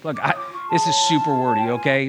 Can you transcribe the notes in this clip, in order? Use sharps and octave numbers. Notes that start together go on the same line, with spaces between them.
D6
C#5 D#6
F4 D6
F4 C#6
G#4 A5
C#5
F4
F4
G#4
C#5 A5
F4 G5
G#5
F4